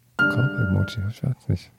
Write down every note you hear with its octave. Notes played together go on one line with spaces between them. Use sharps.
G2 D3 G#3 D4 F6